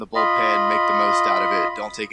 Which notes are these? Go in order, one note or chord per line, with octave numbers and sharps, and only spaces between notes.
F4 D#5 B5